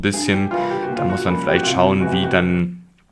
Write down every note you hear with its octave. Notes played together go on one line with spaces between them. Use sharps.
G2 G#4
G4
E3 G3 F4
G4
F#4
A#2
F4
F#4
G3 A#3 C#4
G4
F#4
C2 F4
C3 E3 G#3 F#4
G4
F#4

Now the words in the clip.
bisschen. Da muss man vielleicht schauen, wie dann